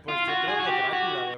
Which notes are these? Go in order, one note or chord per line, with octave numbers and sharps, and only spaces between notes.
F4
F#4
G#4
F#4
G4
F#4